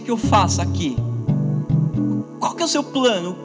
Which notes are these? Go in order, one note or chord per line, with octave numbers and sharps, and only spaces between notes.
F#2 C3 G3 C#4
A#2
B2 D3 G3
C3 D#3 G3
B2 G#3 D4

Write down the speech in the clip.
que eu faça aqui? Qual que é o seu plano?